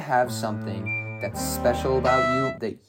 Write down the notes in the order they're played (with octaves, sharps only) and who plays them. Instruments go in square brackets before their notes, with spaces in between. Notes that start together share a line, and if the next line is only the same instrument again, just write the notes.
[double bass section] A2 [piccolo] F#6
[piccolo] D7
[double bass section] D#2 G3 C4 [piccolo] G5
[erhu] E5 [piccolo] E6